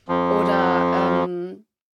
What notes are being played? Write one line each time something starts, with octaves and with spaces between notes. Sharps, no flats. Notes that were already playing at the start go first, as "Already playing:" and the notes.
F2 F3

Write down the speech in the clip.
Oder ähm,